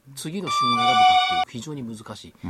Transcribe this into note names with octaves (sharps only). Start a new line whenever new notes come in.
D6
F#5